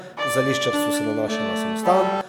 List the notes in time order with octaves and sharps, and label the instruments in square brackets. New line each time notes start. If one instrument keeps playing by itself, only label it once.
[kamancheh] D5
[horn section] D4
[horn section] A3 [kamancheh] D5
[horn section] G3 [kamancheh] A4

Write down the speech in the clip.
Zeliščarstvo se nanaša na samostan.